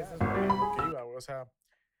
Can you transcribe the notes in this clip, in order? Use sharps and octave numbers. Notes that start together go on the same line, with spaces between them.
G#1
G3
B5
G#4
E6